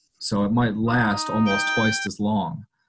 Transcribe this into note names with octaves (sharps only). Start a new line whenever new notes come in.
D#4
G5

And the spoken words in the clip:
So it might last almost twice as long.